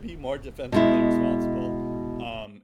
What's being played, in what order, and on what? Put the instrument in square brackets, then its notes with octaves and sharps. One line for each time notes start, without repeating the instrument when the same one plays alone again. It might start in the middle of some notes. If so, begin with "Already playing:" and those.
[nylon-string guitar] B2 G#3 E4